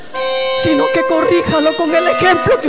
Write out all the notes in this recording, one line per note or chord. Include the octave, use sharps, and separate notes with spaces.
C5 F#5 G5
F#4
A#4 A#5
B3 C5 E5